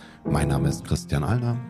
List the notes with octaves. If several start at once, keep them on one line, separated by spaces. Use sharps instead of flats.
A1 A2 E3 G#3 B3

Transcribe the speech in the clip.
Mein Name ist Christian Alner.